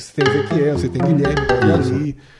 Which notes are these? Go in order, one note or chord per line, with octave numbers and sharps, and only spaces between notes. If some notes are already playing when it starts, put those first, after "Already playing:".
G4
G#2 G#4
E3
F2
C#3 F3
C2 G4
G#4
B2 G4
F#4
G#2